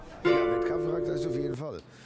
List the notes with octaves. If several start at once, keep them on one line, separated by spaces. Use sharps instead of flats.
F4 F#4 A4 B4 D5